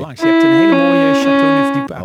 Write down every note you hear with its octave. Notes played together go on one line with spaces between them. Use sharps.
E4
C#4
C#4